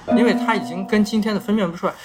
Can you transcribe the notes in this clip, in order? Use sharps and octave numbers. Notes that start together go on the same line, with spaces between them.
A#3 B3 D5 D#5 F5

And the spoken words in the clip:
因为它已经跟今天的分辨不出来。